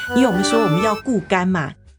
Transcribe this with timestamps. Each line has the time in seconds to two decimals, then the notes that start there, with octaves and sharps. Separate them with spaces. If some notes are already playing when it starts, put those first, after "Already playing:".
Already playing: F#6
0.09 B3
0.31 D4 G4
0.42 D6
0.51 D4 E6
0.65 D6
0.72 A4
0.79 E6